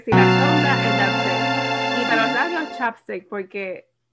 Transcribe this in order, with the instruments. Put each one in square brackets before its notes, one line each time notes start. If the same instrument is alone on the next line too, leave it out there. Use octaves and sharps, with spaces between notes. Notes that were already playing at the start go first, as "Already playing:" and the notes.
[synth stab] B2 [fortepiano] F#3 [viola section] A3 C4 C#4 [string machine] F5 A5